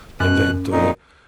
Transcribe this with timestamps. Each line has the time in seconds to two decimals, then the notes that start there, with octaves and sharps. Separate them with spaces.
0.20 F#2 B2 F#6
0.72 F2 A#2 D#4